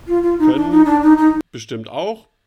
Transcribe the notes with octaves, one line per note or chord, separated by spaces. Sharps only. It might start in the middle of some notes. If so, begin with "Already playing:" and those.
F4
F4
D#4
D4
D#4
D4
D#4
D#4